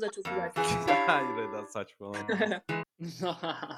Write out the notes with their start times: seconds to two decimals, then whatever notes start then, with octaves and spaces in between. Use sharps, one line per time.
0.25 F2 A#3
0.56 F2 E3 E4 G#4
0.87 D4 E4 G4 C#5 F5
2.14 G#2
2.69 E3 G#3